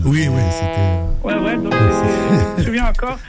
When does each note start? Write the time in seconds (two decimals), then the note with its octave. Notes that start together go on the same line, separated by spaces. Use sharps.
0.19 E3
1.30 E2 D#4
1.71 G#3 G4 G#4 C5 G#5